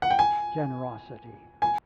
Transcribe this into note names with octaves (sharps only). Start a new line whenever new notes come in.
F#5
G5
G#5
G#5